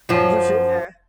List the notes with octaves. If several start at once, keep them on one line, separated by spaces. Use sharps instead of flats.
F#2 F3